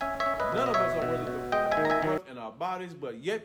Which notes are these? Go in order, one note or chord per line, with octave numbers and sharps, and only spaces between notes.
C#4 E5 G#5
C#5 E5
C#4
B4 D#5
B2
E5
D#5
B2 C#5 E5
B2
B2
G#3 D#5 G5
E5 G#5
D#3
A#5
E5 G#5
D#3